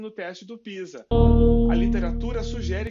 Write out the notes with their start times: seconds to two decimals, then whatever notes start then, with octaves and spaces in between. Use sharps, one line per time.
1.11 D#1 A#3